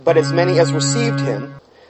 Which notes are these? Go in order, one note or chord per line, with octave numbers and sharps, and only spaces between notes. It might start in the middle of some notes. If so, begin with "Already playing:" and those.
C#3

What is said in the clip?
But as many as received him,